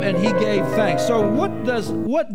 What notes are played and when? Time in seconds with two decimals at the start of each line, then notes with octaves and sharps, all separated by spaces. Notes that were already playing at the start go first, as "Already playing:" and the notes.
Already playing: C3 D#3 C#5
0.14 C5
0.26 B4
0.35 C5
0.57 C3 D#3 E5
0.72 D#5
0.89 F5
0.98 D#5
1.05 E5
1.21 A2 E3 D#5
1.86 A2 E3